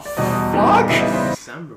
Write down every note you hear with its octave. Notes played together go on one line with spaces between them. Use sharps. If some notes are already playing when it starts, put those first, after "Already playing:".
D5
E2 B2 G3 D#5
A#2 G3 B3 D#4
C#3 E3 G3 B3 D#4 E5
D#5
C5